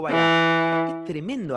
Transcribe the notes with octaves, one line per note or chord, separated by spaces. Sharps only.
E3